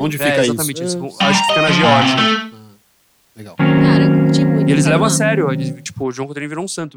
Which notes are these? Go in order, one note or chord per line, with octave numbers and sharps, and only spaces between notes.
G3
A#5
D#5
F3
A#2
C3
A3
D#3 F#3 A#3 C4 C#4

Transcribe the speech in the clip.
Onde É, fica exatamente. isso? Acho que fica na Geórgia. Ah, legal. Cara, eu curti muito. E eles quero levam a lá. sério. Eles, tipo, o John Coltrane virou um santo.